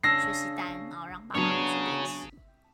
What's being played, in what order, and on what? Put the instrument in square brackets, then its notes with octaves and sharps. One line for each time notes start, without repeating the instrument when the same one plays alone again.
[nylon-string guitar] C#3 D4 [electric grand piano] E6 A#6 C7
[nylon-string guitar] F#3 B3 D4 [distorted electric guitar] G#4 C#5